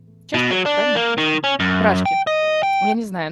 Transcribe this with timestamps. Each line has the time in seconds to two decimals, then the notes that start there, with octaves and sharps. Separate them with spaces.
0.34 B2
0.51 F#3
0.66 D4
0.95 A#3
1.18 D#3
1.44 C#4
1.60 F#2
2.06 G5
2.27 D#5
2.63 G5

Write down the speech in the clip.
Чешки, правильно? Чешки? Пражки. Я не знаю.